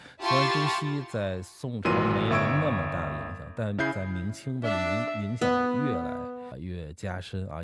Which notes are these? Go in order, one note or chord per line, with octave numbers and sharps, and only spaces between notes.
E4 F4 G4 A5 C6 C#6
G#1 A#2 E3 F#3 C6 D#7
G1 E5 C#6 E6 G#6 D7
C#3 E4 G#4 G6 C7
D4 E5
B3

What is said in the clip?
虽然朱熹在宋朝没有那么大的影响，但在明清它的影影响越来越加深啊！